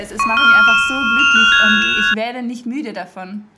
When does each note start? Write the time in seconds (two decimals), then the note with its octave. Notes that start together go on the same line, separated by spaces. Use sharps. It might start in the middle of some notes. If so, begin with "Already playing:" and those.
0.19 C#6
0.37 F6
0.68 E7
1.19 F7
1.35 F#6
1.52 G#6
1.82 E7